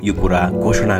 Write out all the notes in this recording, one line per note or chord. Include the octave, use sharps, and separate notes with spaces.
F#2
G#2 F#3
A3 F4 B4 D5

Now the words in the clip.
यो कुरा घोषणा